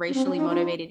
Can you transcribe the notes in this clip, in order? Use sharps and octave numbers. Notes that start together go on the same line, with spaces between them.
C#4
C4
C#4
D#4
F4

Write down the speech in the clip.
racially motivated